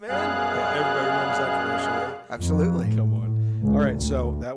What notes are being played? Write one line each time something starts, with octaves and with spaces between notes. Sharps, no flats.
F#2 B2 G3 G#4 F5 F#6
F2
A2
A2
C#2
D2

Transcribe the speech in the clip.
man. Everybody remembers that commercial, right? Absolutely. Come on. All right, so that